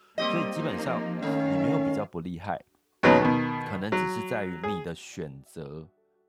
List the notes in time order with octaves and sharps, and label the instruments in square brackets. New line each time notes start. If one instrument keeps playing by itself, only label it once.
[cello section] G3 A#3 [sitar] C4 G4 D#5
[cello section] F3 A#3 D#4
[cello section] D#3 F5 [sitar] A3 [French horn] C#4
[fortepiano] D#2 B2 F#3 B3 C#4 D#4
B2 D#3
F#3
G#4